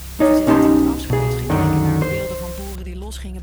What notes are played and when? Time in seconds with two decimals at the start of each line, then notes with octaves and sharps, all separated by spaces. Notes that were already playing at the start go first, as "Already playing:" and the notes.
0.20 D#4 C#5
0.47 B1 C#4 D#4 G4 A5 C6
1.10 B2 G#4
1.50 F#2 D3 D#3
2.02 C5